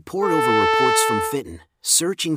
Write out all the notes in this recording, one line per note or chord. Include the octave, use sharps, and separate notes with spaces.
A4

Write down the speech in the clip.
pored over reports from Fitton, searching